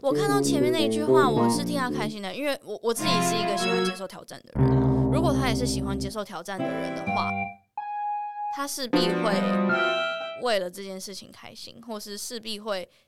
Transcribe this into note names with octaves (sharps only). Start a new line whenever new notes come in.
D3
C#3
C#2
B2
A2
C3
D2
A#2
A#1
D2
C3 F3 G#3 C4 E4 F4
F#3 A#3 F#4 E6 G#6
C#2 C3
E3 G3 C4 E4 G5
G2 F5 G5
G#5
F3 B3 D4 F#4
G3 D#5
E5 G5 F6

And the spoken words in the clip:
我看到前面那一句话，我是替他开心的，因为我我自己是一个喜欢接受挑战的人。对啊，如果他也是喜欢接受挑战的人的话，他势必会为了这件事情开心，或是势必会